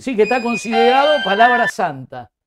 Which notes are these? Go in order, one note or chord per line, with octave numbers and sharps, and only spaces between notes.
D#7
F5 G5
G6
B5 A6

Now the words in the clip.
sí, que está considerado palabra santa.